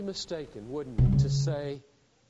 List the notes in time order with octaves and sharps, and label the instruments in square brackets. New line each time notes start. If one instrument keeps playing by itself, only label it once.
[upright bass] B2
G3
C#3